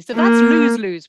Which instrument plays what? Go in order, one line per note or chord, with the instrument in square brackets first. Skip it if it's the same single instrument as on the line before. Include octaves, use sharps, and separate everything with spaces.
[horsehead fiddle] A#3